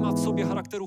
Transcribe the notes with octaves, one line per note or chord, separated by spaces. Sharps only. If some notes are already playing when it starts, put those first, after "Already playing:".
Already playing: G#2 E3 B3